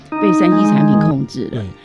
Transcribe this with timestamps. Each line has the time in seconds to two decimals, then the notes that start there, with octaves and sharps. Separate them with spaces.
0.12 D#4
0.52 G#3
0.93 D#3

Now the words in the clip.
被三 C 产品控制的。